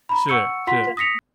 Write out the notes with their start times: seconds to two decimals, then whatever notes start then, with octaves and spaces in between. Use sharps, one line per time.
0.09 A#5 B5
0.29 F#5 C#6 E6 C#7
0.67 F4 F#5 C6 B6
0.97 D#6 A#6 B6 C#7 F7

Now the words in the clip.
是。是。